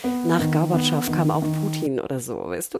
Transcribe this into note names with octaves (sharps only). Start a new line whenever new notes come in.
B3
D#3
B3
D#3
D#3